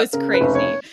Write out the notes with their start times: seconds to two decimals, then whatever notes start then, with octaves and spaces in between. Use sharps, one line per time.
0.13 C#3 A#4
0.34 B4
0.41 F1
0.55 C#5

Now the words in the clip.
was crazy.